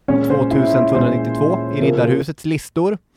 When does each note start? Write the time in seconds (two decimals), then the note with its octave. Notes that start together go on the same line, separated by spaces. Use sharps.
0.08 A#2 G#3 C#4 C#5
0.30 C5
0.51 E4 E5
0.94 A#2 G#3 C5
1.81 C#3 F3 A#3